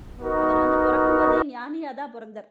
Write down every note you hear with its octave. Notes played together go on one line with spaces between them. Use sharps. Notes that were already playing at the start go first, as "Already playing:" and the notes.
B3 D#4 F#4 A#4